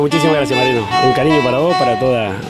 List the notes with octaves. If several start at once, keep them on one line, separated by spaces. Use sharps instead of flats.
D4
A4
F#4
E4
F#4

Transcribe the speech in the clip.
muchísimas gracias Mariano. Un cariño para vos, para toda